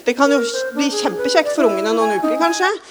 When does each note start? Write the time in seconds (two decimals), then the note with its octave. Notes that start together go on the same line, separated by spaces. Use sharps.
0.25 A#4
0.53 C5
0.75 D4
0.91 G#4
1.17 B4
1.44 D5
1.57 E4
2.00 G#5
2.22 D#4
2.40 G#5